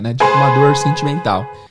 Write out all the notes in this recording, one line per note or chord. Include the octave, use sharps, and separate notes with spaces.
G#4 B4 C5 G#5 C6